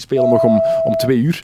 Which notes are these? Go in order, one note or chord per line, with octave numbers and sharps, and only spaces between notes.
E5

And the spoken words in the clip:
spelen nog om, om twee uur.